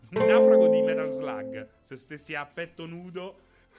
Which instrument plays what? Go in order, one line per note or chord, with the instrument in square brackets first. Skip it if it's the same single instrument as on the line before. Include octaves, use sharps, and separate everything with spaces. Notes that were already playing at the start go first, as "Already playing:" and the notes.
[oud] A3 C4